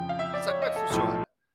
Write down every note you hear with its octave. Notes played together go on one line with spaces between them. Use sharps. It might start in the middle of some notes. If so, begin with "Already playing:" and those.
Already playing: F2 C#3 F3 G5
F5
E5
D5
C#5
D#5
A4
B1 A2 F3 A4